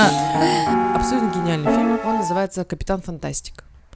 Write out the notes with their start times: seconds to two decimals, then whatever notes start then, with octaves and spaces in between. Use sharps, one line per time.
0.02 D3 F5 G#5
0.34 D#3
0.66 D#2 F#3
1.65 A#3 C#4 A4 E5
2.04 A5